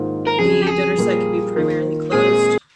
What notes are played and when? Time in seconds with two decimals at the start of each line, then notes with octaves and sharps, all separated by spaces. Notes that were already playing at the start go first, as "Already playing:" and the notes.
Already playing: G#2 D#3 A#3 F4 C5
0.27 A#4
0.39 F2 C#3 F3 G#4
0.62 G4
0.67 G#4
0.97 A#2 G3 A#3 F4
1.55 D#3 A#3 F4 A#4
2.13 A#2 G#3 C4 G#4